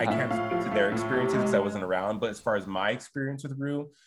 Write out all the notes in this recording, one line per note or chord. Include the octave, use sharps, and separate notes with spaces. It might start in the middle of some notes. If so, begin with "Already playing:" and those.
Already playing: F3
A2 E5
A2 F5
F3
A3
A2
C3
G#3